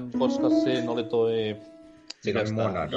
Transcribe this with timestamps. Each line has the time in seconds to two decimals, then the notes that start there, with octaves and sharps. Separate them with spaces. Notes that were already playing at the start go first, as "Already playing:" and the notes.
0.14 B3
0.26 C#4
0.38 D#4
0.51 E4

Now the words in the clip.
Mm, koska siinä oli toi... Siinä on Monado.